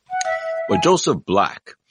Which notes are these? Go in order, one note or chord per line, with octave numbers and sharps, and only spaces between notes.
F#5
E5
E5
G#5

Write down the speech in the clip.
But Joseph Black,